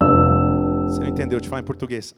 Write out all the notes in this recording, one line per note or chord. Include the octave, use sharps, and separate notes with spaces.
F1 D4 E6